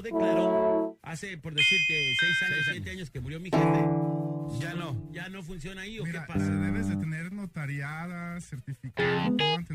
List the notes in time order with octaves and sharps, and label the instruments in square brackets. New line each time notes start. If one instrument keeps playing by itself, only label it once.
[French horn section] F#3 A3 E4
[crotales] C7 D#7 G7
G6
[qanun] D3 E3
[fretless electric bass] G2
[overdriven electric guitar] F2 [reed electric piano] G#4 A6
[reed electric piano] G#3 B3
[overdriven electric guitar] G#4 [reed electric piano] A#4